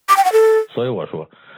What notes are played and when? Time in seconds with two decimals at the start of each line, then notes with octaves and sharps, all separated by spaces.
0.09 D6
0.17 G5
0.25 F#5
0.32 A4